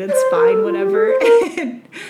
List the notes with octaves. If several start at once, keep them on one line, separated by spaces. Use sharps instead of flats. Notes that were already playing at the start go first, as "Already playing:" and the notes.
D5
C5
A#4
A4
F4
G4
A4
C5
A#4